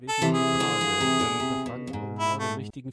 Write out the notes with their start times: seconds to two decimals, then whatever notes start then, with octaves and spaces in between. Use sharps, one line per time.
0.08 A4
0.22 C3 E3
0.34 G#4
0.60 D3 F3
0.81 D3 F3
1.00 C3 E3
1.20 B2 D3
1.40 C3
1.66 B2
1.87 F2
1.93 G#2
2.19 E4
2.39 A3